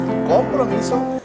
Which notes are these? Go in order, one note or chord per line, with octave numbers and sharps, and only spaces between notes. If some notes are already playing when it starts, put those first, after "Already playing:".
Already playing: C2 C3 F3
A3
C2
C3
F3
C4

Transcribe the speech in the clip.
compromiso,